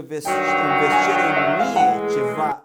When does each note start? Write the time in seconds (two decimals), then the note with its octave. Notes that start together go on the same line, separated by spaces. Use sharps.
0.25 G2 D#3 F#3 G5
0.47 G5
0.70 G5
0.92 G#5
1.14 G5
1.36 E5
1.59 A2 E3 G#3 F5
1.76 F#5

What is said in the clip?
veți, îmi veți cere mie ceva